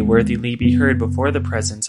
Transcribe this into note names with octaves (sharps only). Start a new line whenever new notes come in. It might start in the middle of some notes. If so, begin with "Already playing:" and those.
Already playing: D#2 D#3 G#3 B3
F#2 C#3 B3